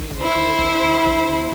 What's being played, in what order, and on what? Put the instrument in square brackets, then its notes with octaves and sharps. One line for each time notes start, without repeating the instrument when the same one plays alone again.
[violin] E4 C5